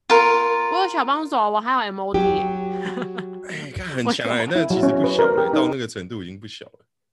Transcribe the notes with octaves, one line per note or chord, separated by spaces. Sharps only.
F4 A#4
F#3 G4
E4
F#3
C#4
B4
A#4
G4
D#4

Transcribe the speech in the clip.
我有小帮手，我还有 MOD 耶。哎、欸，看很强哎、欸，那其实不小了，到那个程度已经不小了。